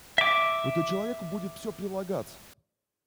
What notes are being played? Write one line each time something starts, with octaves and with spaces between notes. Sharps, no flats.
E5 D6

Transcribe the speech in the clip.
У этого человека будет все прилагаться.